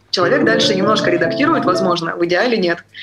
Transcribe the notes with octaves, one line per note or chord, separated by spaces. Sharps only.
D3 G4
A#4
F3 A#3 D4 F4
C5
D3 C#5
F3 A#3 D4 F4 D5
C#3 D#5
E3 A3 C4 E5
C#3
F5
E3 A3 C4
E5